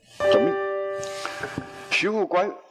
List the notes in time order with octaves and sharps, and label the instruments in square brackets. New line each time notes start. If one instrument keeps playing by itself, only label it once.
[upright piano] G4 D5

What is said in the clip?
这命。徐复观